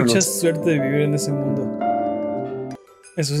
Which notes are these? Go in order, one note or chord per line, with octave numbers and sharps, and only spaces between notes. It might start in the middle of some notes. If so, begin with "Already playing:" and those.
B4
G3 C5
D4 B4
A2 C5
G3 E5
G3
G3
D4
A2
A2
D4 F5
D4
D4
C3
C3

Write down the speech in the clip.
mucha no. suerte de vivir en ese mundo. Esos